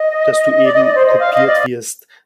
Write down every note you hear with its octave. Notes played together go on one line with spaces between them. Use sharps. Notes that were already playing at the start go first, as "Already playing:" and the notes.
Already playing: D#5
D5
D#5
D5
C5
D#5
F5
D#5
D5